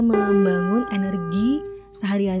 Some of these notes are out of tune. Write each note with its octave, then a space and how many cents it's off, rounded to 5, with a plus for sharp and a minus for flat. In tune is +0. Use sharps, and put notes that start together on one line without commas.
G4 +25